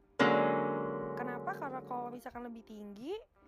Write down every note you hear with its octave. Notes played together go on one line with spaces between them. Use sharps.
D3 F#3 G#3 A#3 C#4